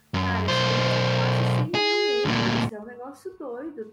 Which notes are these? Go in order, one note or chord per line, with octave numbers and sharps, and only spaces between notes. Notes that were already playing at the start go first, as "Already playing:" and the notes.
F#2
B1 C5
G#4
D2 A#2